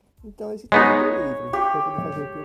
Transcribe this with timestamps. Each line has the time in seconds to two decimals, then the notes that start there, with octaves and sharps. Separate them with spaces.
0.72 G#3 B3 D#4 C#5
1.53 G4